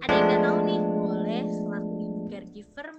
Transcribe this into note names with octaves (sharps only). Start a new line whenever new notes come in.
F3 G#3 A3 B3 D4